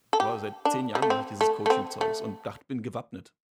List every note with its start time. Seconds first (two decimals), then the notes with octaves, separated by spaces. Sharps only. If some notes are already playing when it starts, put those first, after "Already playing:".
0.13 A4
0.20 G4
0.65 D4
0.95 G3
1.02 A3
1.10 C4
1.41 A3
1.66 A3
1.70 C4
2.01 A3